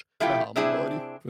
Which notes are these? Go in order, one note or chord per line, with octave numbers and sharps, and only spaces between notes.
F3 A3 E4 F4 G4 G5
C3 C4 D4 E4 G#4